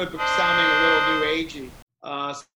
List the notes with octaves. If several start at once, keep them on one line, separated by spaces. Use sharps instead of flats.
D4 C5 D#5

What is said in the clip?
it sounding a little new agey uh,